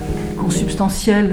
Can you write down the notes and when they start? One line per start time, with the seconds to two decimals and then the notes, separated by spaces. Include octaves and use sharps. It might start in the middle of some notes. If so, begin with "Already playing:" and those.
Already playing: D#3 G3
0.08 F3 G#3
0.39 D3 F3
0.55 D#3 G3